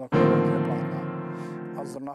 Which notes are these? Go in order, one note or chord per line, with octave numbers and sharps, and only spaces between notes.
A2 D3 D#3 F3 A#3 C4